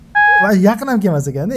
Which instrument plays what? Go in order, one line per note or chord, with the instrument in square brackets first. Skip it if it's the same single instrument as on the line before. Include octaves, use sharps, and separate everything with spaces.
[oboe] G#5